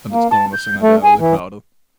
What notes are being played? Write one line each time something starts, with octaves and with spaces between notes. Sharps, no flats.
A#3
A5
G6
A3
G#4
E3